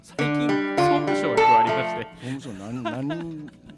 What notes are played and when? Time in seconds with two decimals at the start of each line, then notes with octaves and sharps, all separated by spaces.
0.19 D3
0.49 G3
0.77 D3 F4
1.07 G3
1.37 A#2 A4
1.67 F3 A3